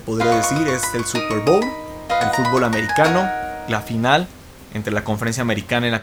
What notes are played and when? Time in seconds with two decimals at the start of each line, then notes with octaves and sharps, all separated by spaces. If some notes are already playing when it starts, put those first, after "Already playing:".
0.20 F4 B4 D#5 F5
0.32 C#6
0.43 C#6
0.56 D#6
0.68 C#6
0.83 B5
0.99 C#6
1.15 D#4 A#4 D#6
1.30 C#6
1.47 D#6
1.62 B5
2.09 F4 B4 D#5 F5
2.21 F#5
2.33 A#5
2.45 B5
2.57 C#6
2.73 A#5
2.89 G#5
3.04 D#4 F#4 A#4 C#5 F#5